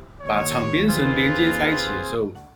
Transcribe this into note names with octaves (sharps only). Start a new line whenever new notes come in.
D#2 C#5
C4 F4 G#4 B4